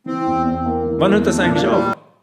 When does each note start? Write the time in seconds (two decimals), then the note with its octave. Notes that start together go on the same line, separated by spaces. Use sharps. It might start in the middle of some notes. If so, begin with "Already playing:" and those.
0.06 E3 C4
0.26 E2
0.46 E2
0.65 A#3
0.86 E3
1.05 E2
1.25 A3 C4
1.40 D4
1.45 A#2
1.56 A#3
1.65 G4
1.70 G3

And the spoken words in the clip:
Wann hört das eigentlich auf?